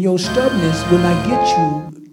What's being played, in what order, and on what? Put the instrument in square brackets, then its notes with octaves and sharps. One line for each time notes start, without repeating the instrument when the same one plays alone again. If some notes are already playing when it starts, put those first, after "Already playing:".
[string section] C#2 F4 D#5 [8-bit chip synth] A2 G6
[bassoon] F2 [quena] G#5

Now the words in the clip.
your stubbornness will not get you